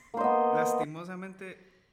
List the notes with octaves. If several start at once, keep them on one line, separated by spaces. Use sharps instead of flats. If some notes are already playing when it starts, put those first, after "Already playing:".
A#3 B3 C5 D#5